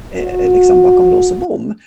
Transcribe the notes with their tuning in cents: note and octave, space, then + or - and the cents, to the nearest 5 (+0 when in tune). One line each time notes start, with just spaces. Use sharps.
F#4 -30